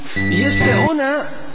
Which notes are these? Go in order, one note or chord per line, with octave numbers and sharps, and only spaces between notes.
G2 B6
A#2 G3 G#3 F4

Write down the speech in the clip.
jeste ona